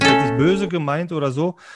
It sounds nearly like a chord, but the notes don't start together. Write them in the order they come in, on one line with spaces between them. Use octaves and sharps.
C#4 A4 A3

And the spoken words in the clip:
Ist jetzt nicht böse gemeint oder so,